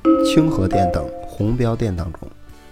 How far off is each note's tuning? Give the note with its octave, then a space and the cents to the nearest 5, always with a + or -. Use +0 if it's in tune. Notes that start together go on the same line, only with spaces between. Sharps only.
C#4 +25 E4 -25 C5 +10
C5 +5 F5 +0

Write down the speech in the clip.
清河店等红标店当中。